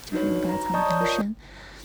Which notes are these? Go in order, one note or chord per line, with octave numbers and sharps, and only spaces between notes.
D4 D#4 F#4 B4 C#5
A#5
D5 D#5 A5 C#6 D#6 G6
C#5
F4 A#4